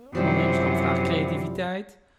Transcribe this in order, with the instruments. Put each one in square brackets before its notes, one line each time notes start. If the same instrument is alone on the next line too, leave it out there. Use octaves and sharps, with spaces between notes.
[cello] F#2 C3 [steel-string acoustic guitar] F3 G3 E4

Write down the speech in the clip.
ondernemerschap vraagt creativiteit.